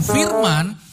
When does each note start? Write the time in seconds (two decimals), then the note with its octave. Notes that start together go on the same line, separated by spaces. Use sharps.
0.08 G#3
0.31 A3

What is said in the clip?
firman